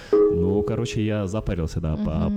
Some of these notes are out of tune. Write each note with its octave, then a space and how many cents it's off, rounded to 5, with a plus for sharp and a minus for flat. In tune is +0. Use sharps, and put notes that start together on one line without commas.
D#4 +30 G#4 +0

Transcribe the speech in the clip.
ну, короче, я запарился, да, по Мгм.